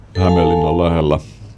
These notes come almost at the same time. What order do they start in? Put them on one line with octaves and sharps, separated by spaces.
A4 G#5 F5 A5